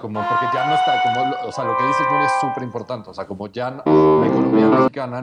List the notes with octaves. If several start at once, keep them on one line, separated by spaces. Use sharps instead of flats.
F4
F#5
C5 D5 G5 B5
D#2
C2
A2
C3